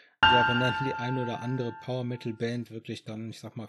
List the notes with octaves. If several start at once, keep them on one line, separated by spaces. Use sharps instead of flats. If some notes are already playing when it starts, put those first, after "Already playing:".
A5 F6 G6 F7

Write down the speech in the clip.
ja, wenn dann die ein oder andere Power Metal Band wirklich dann, ich sag mal,